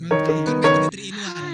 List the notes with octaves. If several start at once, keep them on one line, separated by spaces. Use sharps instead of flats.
D#3 C#5
D#3
B3
D#3 C#5